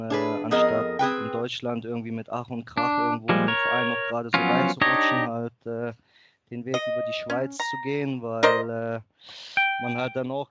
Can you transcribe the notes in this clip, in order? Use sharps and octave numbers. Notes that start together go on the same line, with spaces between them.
D4 G#4 B4
F2 B3 G#4 A#4 D#5
C4 G#4 B4 G5
D4
F3 G3 G#3
A#4 C#5
F3 F#3 B3 C#4 F4
D4 D#4 G4 C#5 D#5
D#5
C#4
A#5
A#4 C5 D5 D#5
G5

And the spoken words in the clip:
äh, anstatt in Deutschland irgendwie mit Ach und Krach irgendwo in den Verein noch gerade so reinzurutschen, halt äh, den Weg über die Schweiz zu gehen, weil äh, man halt dann auch